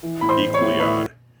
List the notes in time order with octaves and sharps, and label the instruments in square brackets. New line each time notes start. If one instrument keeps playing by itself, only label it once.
[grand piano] E3
[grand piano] A2 [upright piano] B5
[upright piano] C5 C6
[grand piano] A2
[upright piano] C#5 C#6
[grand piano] A2
[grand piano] A2 [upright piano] B4 B5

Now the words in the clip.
Equally odd,